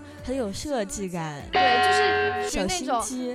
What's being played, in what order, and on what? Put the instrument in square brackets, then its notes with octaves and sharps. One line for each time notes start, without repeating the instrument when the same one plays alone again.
[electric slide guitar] G#4 F#5